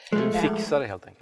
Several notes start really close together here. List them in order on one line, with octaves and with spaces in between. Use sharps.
G#3 F3 A3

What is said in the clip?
Du är en Eh, fixare helt enkelt.